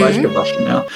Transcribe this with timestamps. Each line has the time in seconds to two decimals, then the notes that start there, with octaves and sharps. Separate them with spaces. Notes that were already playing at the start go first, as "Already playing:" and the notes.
Already playing: D3 A3 G4
0.26 C#5